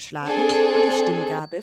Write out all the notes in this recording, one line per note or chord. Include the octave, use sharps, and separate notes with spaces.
C4 D4 G#4 A4